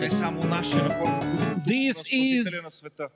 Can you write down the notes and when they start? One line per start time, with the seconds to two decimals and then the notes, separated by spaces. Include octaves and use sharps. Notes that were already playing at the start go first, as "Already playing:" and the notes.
Already playing: F#4
0.08 C#3 G#3
0.24 D2
0.41 C#3 E3 A3
0.57 D2 G#4
0.73 C#3 E3 A3 D5
0.89 D2 E5
1.05 C#3 E3 A3 G#5
1.21 D2 F#5
1.37 C#3 E3 A3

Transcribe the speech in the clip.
Не само нашия на хората, които сме тук, This но Спасителя is- на света.